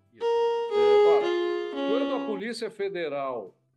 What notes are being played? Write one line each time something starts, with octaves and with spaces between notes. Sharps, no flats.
A#4
G#4
F4
C#4